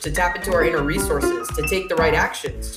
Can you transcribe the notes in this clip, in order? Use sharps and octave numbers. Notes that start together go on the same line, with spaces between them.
A#6
A3
F4
F6
G3
F4
D#6
E7
G2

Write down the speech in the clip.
to tap into our inner resources, to take the right actions,